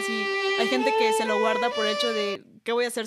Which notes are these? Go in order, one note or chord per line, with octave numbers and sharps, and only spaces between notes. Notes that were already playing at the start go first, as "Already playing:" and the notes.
Already playing: G4
A4
B4
D5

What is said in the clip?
si hay gente que se lo guarda por el hecho de qué voy a hacer